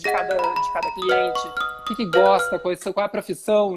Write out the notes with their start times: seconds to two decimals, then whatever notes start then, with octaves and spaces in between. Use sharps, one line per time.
0.04 G#4 D#5 F#5 A#6
0.18 G#6
0.31 F#6
0.39 B5
0.44 A#5
0.56 B5
0.83 A#5
1.02 D#6
1.09 B4 D#5 F#5 F6
1.35 C#6
1.57 F6
1.61 D#6
1.87 D#6
2.13 B4 F5 F6
2.26 F#6
2.39 F6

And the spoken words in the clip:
de cada, de cada cliente, o que, que gosta, qual, qual é a profissão.